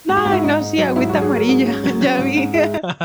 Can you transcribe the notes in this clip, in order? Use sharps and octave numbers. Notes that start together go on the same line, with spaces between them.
G#2
F#4
G#2
E4
G#2 D#4
G#2
F#3
G#2 E4
F#3 F#4
G#4
F#3 A#4
G#2 G#4
C#4
F#3
C#4
G#2
G#2
G#3 E5